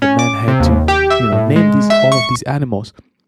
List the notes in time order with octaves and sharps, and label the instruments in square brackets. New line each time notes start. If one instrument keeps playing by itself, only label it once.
[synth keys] C#4
D6
C3
D#2
G4
E5
A2
G#3
E5
C#6